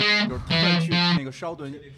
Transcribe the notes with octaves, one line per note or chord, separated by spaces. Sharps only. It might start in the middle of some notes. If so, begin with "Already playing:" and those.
G#3
E3
F3
F3